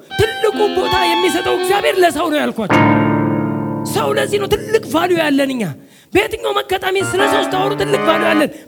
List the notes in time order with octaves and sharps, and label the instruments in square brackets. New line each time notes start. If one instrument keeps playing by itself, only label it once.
[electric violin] G5
C4 F4
A5 C#6
G5
F#4
[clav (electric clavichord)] C2 A2 D3 F3 D#4 A#5
[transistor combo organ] A#2 F5
C#4 D#4 D5 E5 G5 A5
D3
G#3 D5 D#5 F#5 C6